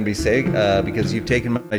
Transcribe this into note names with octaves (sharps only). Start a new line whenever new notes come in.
D2 E3
E3
C#3 F3 F#3
D2 D#3
C#3 F#3
D2